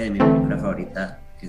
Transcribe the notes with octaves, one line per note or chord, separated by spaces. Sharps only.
D3 E3 A3 C4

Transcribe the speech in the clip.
de mi película favorita que